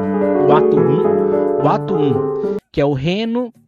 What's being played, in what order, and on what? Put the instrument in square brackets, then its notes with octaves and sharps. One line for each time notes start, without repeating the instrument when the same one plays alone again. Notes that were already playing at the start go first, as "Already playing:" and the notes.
Already playing: [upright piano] G2 [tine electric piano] A4
[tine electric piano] G#4
[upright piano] D4
[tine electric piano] F#4
[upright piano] A3
[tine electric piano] G#4
[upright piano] E3 [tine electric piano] A4
[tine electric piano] A4
[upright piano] G2 [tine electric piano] G#4
[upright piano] D4 [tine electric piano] A4
[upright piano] D3 [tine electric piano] A4
[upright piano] D3
[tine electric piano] G#4
G4
[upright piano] C4
G3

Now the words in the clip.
o ato 1, o ato 1, que é o reno